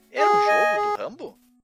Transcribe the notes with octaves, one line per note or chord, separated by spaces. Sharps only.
G#4
D#5 G#5
G#4